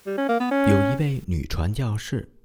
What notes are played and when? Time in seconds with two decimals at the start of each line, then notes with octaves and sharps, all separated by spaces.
0.06 G3
0.18 C#4
0.29 A#3
0.40 B3
0.51 C#4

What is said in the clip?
有一位女传教士